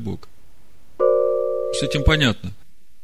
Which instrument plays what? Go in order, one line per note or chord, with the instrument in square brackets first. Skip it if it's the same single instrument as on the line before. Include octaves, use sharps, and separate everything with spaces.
[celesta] F#4 A#4 C5 D5 D6